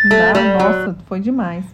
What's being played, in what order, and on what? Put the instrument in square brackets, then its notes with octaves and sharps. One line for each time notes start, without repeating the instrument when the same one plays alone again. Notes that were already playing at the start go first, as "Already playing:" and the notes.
Already playing: [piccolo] A6
[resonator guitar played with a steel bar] A3
G3
F#3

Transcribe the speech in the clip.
Ah, nossa, foi demais.